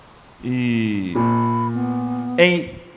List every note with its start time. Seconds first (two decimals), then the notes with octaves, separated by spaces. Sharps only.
1.15 A#2 B5
1.74 B3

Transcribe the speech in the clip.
E é